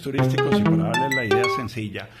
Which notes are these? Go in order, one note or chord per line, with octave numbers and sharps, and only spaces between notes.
C3
G#4
G#3
E3
A5
B6
G4
C#6